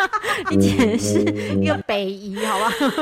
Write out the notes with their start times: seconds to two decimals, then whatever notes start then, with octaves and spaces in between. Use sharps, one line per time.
0.51 G2
1.01 G#2
1.49 G2